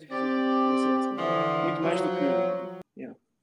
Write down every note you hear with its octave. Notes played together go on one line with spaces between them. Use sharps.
C4 G4 D5
D3 E3 F3
F3 F#3